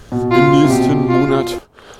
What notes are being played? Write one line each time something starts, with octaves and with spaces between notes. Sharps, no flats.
B2
F4
C3
B2 G4
F4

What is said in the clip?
im nächsten Monat